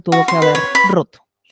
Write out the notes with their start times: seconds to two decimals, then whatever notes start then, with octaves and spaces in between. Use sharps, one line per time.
0.12 F#4
0.28 C6
0.42 B4
0.55 C#5
0.75 B5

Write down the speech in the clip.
tuvo que haber roto.